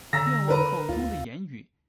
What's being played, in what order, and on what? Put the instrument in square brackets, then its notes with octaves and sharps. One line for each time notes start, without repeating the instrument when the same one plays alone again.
[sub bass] D3 [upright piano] A#5 E6 A#6
[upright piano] A#4 B4 A#5
[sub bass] D2 [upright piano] F4